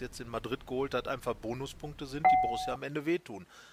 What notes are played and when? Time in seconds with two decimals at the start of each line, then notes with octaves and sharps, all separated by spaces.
2.25 F#5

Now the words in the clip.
jetzt in Madrid geholt hat, einfach Bonuspunkte sind, die Borussia am Ende wehtun.